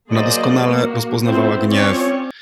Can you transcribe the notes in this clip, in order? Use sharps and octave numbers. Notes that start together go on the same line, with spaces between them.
F#3 A#3 G#4 C5 D5 D#5
A#3 F#4
B3 C4 E4 F4 C5
C4 C#4 F4 C#5 D5